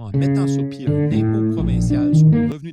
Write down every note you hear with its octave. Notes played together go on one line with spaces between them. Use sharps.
C#3
D3
A2
A#1
D4
D#3
A#3